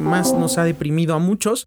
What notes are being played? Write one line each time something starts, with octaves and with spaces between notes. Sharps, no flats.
G4
E4
C4
B3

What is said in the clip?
más nos ha deprimido a muchos.